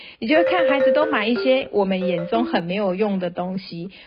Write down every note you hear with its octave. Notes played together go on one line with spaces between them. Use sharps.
C5
D5
C5
D5
C5
A4
G4
C5
D5
E4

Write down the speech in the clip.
你就会看孩子都买一些我们眼中很没有用的东西，